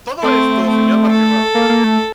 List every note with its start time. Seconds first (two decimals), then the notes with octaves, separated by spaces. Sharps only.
0.22 A3 C4
0.67 C4
1.11 A4
1.55 A#3
1.69 A#3
1.84 A3